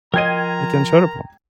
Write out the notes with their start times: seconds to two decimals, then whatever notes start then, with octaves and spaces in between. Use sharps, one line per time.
0.14 F3 A#4 D#5 G5 A#5 C6 G#6 D#7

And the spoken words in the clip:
Vilken kör du på?